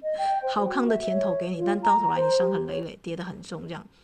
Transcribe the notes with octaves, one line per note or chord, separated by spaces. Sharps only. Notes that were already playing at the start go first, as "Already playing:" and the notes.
D#5
G5
C5
F#4
E5
C#5
F4
A#5
C5
G4
C#5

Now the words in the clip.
好康的甜头给你，但到头来你伤痕累累，跌得很重，这样